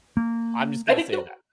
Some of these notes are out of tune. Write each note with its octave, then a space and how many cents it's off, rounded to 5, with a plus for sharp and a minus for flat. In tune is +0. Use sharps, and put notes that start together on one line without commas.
A#3 -20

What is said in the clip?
I'm just gonna say the- that.